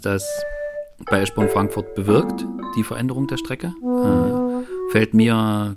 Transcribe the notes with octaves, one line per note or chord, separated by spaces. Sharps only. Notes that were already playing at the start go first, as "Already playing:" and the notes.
D5
A#4 G#5 E6
F4 G4 A4 C#5 D5
G3 A3 B3 C4 E4 F4
F4 C6
E4
E4
B3
F#4
A3